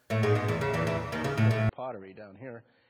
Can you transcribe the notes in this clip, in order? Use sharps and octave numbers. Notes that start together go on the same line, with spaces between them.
A2 A3
G#2 G#3
G#2 G#3
E2 E3
C#3
E2 E3
E2 E3
D#2 D#3
C#3
A2
A2